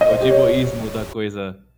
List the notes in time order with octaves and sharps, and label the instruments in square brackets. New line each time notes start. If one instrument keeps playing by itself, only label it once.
[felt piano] D#5
C5
G4
C#5